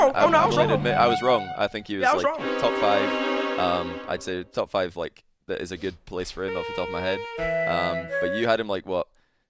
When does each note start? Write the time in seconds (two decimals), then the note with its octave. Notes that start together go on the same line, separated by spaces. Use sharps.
0.19 F#2 D3 G3 F5
0.84 F#5
2.39 C4 C#4 D#4 G4 B4 C#5
6.48 A#4
7.38 E3 E5
8.10 C#5